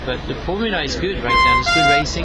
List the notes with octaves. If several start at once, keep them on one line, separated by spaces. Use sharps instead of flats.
C6
F5